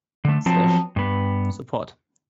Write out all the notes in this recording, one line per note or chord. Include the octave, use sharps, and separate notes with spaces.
D3 A3
F3 F#3 B3 C4 A5
G2 B3